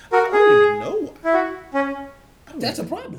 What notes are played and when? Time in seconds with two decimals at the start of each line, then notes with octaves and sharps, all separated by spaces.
0.12 F#4 A#4
0.33 G#4
1.25 E4
1.34 F#4
1.74 C#4